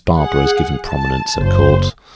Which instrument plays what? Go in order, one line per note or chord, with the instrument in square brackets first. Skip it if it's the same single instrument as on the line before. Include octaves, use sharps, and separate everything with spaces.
[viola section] G#4 F#5
A5
[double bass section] F#1 [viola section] C5